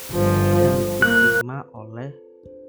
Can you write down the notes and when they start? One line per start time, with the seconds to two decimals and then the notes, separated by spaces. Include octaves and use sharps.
0.12 G1 F3
1.02 A#3 F#6